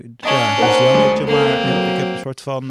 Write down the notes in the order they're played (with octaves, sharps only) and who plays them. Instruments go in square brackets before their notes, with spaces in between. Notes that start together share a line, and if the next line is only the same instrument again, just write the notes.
[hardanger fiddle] C#4 D4 [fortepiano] C#5 D#5 A5
[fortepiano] A#3 D#4 F#5 [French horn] C5
[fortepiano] D2 G#3
[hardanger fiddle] A#3 C4 [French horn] A4
[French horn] F#3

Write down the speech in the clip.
Ja, dus die hang ik zeg maar. Ik heb een soort van.